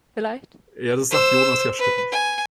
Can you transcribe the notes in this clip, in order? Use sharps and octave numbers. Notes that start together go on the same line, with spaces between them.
C5 E6
B4
G#5